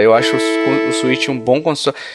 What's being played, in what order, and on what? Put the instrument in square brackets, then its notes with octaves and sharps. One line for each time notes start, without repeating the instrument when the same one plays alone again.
[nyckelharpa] E4 A4